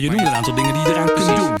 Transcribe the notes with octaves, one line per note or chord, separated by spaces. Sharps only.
F#5
G#5
A#5
D#4 B5
B5
A#5
B4
A#4
G#4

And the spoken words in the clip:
Je noemt een aantal dingen die je eraan kunt doen.